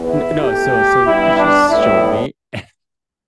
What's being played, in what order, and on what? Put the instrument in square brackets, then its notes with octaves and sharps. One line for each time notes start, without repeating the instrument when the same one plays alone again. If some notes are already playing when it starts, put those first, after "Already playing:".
Already playing: [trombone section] E2 E3 B3
E4
B1 A2 A3 G4
G2 G3 B3 E4
D4
A2 G3 B3 E4